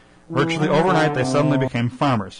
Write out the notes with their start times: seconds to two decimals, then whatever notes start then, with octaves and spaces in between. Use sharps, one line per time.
0.29 E3
0.58 F#3
0.87 D3
1.15 C3